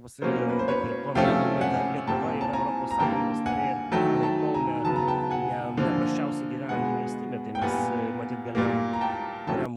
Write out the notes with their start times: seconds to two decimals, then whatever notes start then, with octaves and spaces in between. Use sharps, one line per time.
0.22 B2 F#3 A#3 C#4 A#4 C5
0.49 B4
0.59 C5
0.68 B4 C#5
1.15 C3 F3 A3 C#4 F5 G5
1.61 F#5 G#5
2.07 A#2 G3 C4 G5 A5
2.28 G#5
2.41 A5
2.53 G#5 A#5
2.91 A#5
2.99 D3 G3 A#3 G5 A5
3.46 F#5 G#5
3.92 D#3 F#3 A3 G5 A5
4.23 G5 A5
4.54 G#5 A#5
4.85 C#3 F#3 B3 A5
4.96 A#5
5.08 G5 A5
5.30 F#5 G#5
5.77 D3 F3 A#3
6.69 B2 G#3 B3 F#5 G#5
7.55 G5
7.62 A#2 G3 B3 F#5 G#5
8.55 A#2 G3 A#3
8.93 A#5
9.01 G5 A5
9.47 D3 F#3 A3 C#4 G5 A5